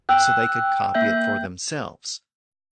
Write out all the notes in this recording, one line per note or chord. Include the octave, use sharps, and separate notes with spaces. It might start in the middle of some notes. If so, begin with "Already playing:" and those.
G5 E6 F#6
A#3 E5 G6